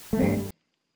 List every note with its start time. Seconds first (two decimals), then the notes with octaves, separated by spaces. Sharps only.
0.13 A3
0.22 G2 G3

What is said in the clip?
เนี่ย